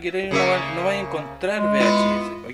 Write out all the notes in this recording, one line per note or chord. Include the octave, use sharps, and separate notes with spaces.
C#3 A#3 E5
G#3
B3 E4 F4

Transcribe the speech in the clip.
querer y no, va, no vaya a encontrar VHS. ¿Para